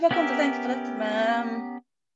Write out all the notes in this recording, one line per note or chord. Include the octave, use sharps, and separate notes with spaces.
B3 C#4 G4 A#4 E5